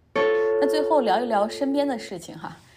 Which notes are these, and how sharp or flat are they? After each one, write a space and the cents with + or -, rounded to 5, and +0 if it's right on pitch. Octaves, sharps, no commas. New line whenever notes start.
F4 +0 A4 +0 C#5 +0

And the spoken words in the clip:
那最后聊一聊身边的事情哈，